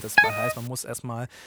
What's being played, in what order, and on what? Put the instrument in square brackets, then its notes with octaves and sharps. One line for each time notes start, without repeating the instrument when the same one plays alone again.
[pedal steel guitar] G#5
A4
D#5